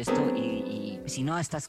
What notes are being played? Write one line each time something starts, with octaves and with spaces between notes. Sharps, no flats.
F#3 B3 C4 D4 G#4 A#4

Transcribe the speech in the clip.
esto, y, si no estás